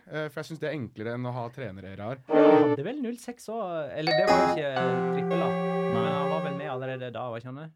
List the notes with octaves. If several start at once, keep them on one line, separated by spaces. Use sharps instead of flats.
D#3 D4 A4
D#5 F#5
F2 C4 G#4
C3 F3 G4 F#5
C#5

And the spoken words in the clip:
Eh, for jeg syns det er enklere enn å ha treneræraer. Jo, han hadde vel 06 òg, eller det var jo ikke trippel, da. Nei. Men han var vel med allerede da, var ikke han det?